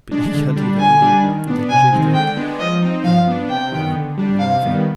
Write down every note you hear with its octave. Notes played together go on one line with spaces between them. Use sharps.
G#3 D4
D3
G3 D4
D3 G#5
G3 D4
D#3
B3 D4
C3 G#5
D#3 G#3 C4 D#4
D3 G5
G#3 B3 D4
F3 D#5
C4 D#4
F3 F5
B3 D4
C3 G5
D#3 B3
D3
G3 D4
C3 F5
D#3 G3 B3